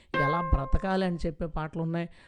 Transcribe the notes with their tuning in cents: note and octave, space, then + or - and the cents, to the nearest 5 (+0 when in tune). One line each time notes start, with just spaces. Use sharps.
C5 +20